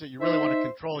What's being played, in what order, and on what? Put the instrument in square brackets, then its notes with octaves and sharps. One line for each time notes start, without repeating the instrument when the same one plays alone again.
[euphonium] D#4 [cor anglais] C5 [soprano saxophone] E5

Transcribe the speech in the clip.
that you really want to control.